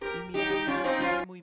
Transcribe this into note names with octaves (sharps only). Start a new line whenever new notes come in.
G4 A#4
D#4 G4
D#4 G4
C#4 F4
C4 D#4
C#4 F4